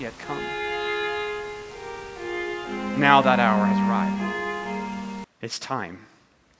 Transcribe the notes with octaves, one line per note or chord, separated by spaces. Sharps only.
F4 G#4
G4 A#4
F4 G#4
G#3 C4
G3 A#3
F4 G#4
G3 A#3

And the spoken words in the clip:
yet come. Now that hour has arrived. It's time.